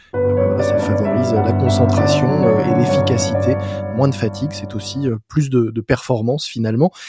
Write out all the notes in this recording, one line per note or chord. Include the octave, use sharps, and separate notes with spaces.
G1 B4
C#5
G3
D5
G2
D5
G3 E5
G1 F#5
G1 E5
D3 D5
F#3
C#5
D3
G2 C#5
G2
D5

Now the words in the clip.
bah voilà, ça favorise la concentration et l'efficacité, moins de fatigue, c'est aussi plus de, performance finalement.